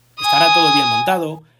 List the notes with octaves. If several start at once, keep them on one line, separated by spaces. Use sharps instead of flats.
G#5 D#6